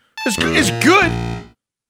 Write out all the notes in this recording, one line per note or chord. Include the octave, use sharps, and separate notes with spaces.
A5
E2
A#2
A#1